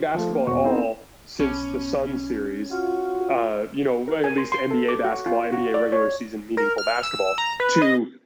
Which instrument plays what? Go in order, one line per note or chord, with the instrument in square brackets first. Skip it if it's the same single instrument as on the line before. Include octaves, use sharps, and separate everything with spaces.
[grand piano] F3 A3
A#3
E1 B3 F#4 C5 C#6
B3 C4 D#4 E4 A4
[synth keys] B1 [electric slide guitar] C#4
[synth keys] F4 [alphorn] F#4
[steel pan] A#4
G#5
C6
C6
A4
D6
F#4
F4
F#4
D5
C#5
[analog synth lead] A#4
F6
E6
A#5
B4
D#5